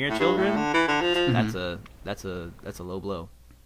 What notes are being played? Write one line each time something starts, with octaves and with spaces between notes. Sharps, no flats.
A2
G2
A2
D3
E3
D3
F3
F3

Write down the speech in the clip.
your children, that's mm-hmm. a that's a that's a low blow.